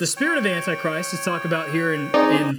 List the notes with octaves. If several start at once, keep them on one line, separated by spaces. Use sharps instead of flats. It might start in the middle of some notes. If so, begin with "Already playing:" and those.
C#5 G5
C4 D#4 G#4 D5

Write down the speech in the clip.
the spirit of Antichrist is talked about here in, in